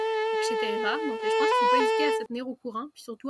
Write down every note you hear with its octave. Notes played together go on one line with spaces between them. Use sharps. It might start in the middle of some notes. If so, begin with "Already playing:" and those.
Already playing: A4
A4
B4
A4